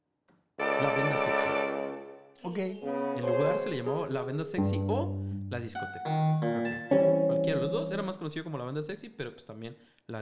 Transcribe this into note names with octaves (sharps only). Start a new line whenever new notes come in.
C#2 A4 D5
C#3 B3
B2 G#4 C5 C#5
G#4
G2
F#5
D#3
A#2
A5
E3 G3 C4 C#4